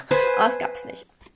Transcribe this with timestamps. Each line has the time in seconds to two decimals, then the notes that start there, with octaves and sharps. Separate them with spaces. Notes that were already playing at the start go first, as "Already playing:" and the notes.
0.11 B4 C5 G#5